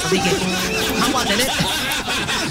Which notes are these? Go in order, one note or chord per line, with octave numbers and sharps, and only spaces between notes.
F#2 G5
F#3
A3
C4
A3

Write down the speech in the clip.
Así que vamos a tener